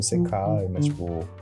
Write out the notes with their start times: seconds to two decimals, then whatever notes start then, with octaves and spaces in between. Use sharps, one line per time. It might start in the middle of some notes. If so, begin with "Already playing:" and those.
0.13 F3
0.45 D#3
0.77 D3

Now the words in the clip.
Isekai, mas tipo,